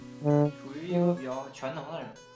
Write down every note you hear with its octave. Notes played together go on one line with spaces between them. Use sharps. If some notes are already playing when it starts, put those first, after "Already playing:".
D3
F3